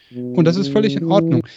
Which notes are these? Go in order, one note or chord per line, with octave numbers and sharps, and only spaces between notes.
B2
C#3
E3